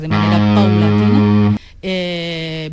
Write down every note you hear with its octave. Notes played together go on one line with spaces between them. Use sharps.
G#2